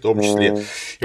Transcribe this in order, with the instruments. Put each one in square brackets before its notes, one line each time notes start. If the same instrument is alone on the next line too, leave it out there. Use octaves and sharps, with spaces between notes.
[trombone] G#2